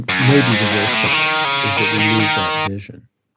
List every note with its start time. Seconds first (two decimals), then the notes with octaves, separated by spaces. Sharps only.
0.09 F#2
0.21 G#2
0.30 F#2
0.51 G#2
0.72 A2
0.87 B2
0.93 A2
1.06 C#3
1.13 D#3
1.45 C#3
1.77 D#3
1.99 D#3
2.20 D#3